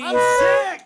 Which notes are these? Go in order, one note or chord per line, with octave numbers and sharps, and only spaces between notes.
B4 D#5
C#5